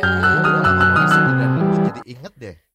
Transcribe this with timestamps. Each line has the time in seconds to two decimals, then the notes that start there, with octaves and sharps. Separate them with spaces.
0.02 F#2 F6 G6
0.23 E6 F#6
0.33 D#3 F#3
0.44 D#6 F6
0.64 F#2 E6 F#6
0.80 E6 F#6
0.96 D#3 F#3 D#6 F6
1.11 E6 F#6
1.26 C3
1.57 E3 G3